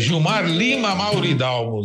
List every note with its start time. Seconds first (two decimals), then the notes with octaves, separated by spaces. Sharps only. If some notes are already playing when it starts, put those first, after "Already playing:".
0.08 D#3
0.28 G#3 B3
0.49 A3
0.69 D4 G4
0.91 F#2
1.12 C#3 F3 G#3